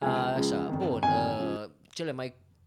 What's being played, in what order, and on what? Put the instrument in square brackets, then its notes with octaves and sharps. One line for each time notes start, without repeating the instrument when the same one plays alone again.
[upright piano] C#2 C#3 F3 G#3 [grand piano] G#5
[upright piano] C#2 C#3 F3 G#3
G1 F2 D#3
[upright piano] G1 F2 D#3 [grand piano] G#5
[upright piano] C#3 F3